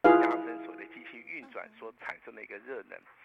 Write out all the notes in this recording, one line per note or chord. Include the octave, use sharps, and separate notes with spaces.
E4 F4 G#4 B4 F5